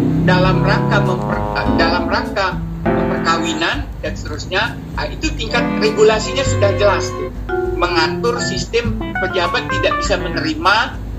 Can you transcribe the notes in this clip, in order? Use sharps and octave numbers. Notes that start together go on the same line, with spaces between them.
B2
G#2
A3 C4 C#4
F2 A2 C3
F3 G#3 B3 D4
F#4 C5
A2 F4 F#4 F#5 G#5
C3 F4 F#6
F3
E2 C#3 F#3 B3 E5 A6
E4
F#5
F4
C#5
D3
C5
D5
F#2
E3
C#3